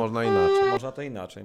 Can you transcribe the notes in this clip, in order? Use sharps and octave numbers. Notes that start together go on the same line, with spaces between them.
G4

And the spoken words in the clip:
można inaczej. Można to inaczej.